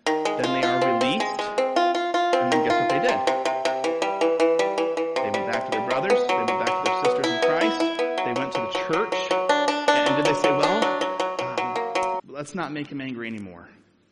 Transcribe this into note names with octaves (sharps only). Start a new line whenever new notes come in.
D#3
G#3
F4
F4
C4
C4
G#3
G#3
C4
F4
F4
F4
C4
D#3
F4
C4
C3
C3
C3
C3
E3
G3
E3
E3
G3
E3
E3
C3
G3
C3
G3
C3
B3
F#3
F#3
F#3
F#3
B3
E4
B3
E4
E4
B3
F#3
F#3
F#3
F#3
F#3
F#3
F#3
D4
D4
D4
F#3
F#3
F#3
D4
F#3
F#3
F#3
F#3
F#3
A#3
F#3